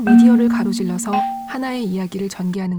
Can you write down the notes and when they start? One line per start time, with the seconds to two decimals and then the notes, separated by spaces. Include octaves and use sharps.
0.07 A#3
1.13 G5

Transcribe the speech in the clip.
미디어를 가로질러서 하나의 이야기를 전개하는